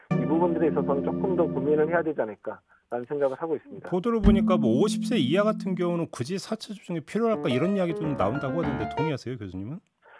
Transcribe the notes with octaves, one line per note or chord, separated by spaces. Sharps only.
F2 D#3 F#3 D5
F3 A3
D3
D#5
D#5
G#3
C#2
B1
F6
C4
D2
F5
A#4